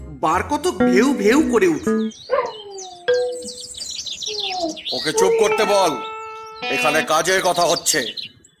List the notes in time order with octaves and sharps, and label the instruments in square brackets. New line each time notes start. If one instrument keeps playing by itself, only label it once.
[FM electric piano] B3
A3
[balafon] B4
[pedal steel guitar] A4
[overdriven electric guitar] B3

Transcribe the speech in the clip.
বার কতক ভেউ ভেউ করে উঠল। ওকে চুপ করতে বল। এখানে কাজের কথা হচ্ছে।